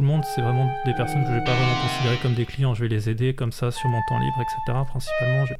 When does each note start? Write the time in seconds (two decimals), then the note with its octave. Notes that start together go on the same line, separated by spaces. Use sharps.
0.11 G#4 G5
0.88 D#3 F3 F#5
1.47 G#3 A#3 G4 C6
3.76 A5
5.07 D#5